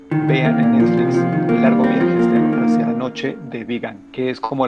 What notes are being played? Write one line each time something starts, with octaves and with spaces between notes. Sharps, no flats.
D#3
D#3
A#3
A#2
F3
C3
F3
D#3
A#3
G3
C4
F3
A#3
D#3
A#3